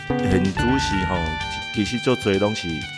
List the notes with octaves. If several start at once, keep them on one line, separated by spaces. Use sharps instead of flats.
C#3 B3
A1 D#2 D3 A5 F#6